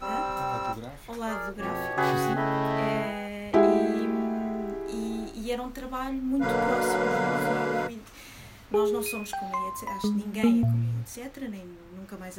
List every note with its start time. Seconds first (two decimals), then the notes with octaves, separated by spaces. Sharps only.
0.01 G3 C4 E6
1.27 G#4 A#4 D5
1.59 F2 B2 G4 C#5
1.97 C#3 F#4 G#4 B4 G5
2.37 A3 E4 D#5 E5
3.53 G#3 E4 F#4 G4
6.41 B2 D3 F#3 A#3 B4 F5
8.74 G#4
9.06 D#7
9.33 G5
9.54 C6
9.87 B5
10.04 G#3
10.43 A#3
10.63 A#2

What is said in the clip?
Ao lado do gráfico? Ao lado do gráfico, sim. É, e, e, e, era um trabalho muito próximo dos livros. E, e eu, nós não somos como a acho que ninguém é como a etc., nem nunca mais